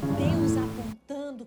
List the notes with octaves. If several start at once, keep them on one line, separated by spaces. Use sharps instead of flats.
C#3
G2
A#2
E2
A2